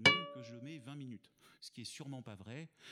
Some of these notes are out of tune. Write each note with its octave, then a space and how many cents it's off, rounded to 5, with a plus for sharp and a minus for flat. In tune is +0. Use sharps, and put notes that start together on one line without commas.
D5 -40